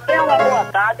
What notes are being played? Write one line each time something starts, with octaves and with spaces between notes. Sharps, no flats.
C5
C#5
E5
G#3 C#5 F5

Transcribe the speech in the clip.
Tenha uma boa tarde.